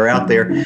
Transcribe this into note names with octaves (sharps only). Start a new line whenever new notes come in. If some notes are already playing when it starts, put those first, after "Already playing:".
F#3
C#3 E4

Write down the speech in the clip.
are out there.